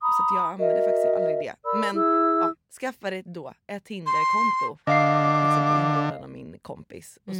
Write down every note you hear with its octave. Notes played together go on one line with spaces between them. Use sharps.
A#5 B5 D#6
F#4 A#4 D#5 E5
A#4 D5 B5 E6
E4 G#4 E6
C6
D3 D#5 F5 D6 C7